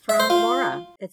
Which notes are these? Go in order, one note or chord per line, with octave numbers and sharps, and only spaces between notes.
E5
C5
F4